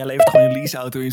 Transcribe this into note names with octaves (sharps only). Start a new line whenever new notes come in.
E5
A#5
D#5